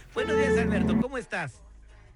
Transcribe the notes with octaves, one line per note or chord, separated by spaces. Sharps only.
E2 C#3 F#3 A3 A4